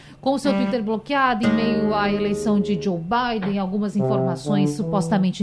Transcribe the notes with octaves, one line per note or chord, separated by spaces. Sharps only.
G3
D#2 G#3
C3
D3
E3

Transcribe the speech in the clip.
com o seu Twitter bloqueado em meio à eleição de Joe Biden, algumas informações supostamente